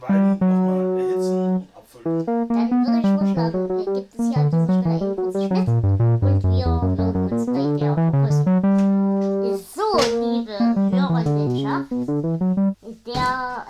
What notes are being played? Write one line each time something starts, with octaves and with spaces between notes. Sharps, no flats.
G3
F#3
E3
A#3
A#3
B3
A#3
G3
G3
E3
F#3
F#3
G3
A#3
D3
E3
F#3
E3
G3
F#3
G3
F#3
A#2
G2
A#2
G2
F#2
E2
F#2
F#2
F#2
A#2
B2
C#3
D3
D3
E3
C#3
D3
F#3
G3
A#3
A#3
G3
F#3
E3
D3
B2
C#3
B2
D3
E3
F#3
G3